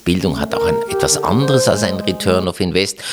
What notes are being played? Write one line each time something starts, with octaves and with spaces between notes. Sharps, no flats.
C#4
A3
A#4
G4
D3
C5
G#3
G#3